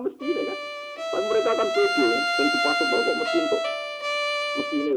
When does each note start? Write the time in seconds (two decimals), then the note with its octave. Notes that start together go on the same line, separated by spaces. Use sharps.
0.21 D5
0.98 E5
1.74 F5
3.25 E5
3.64 D5
4.02 D5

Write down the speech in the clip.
mesti ya kan. Tapi mereka kan pede, sing dipasut kok mesti untuk mesti ini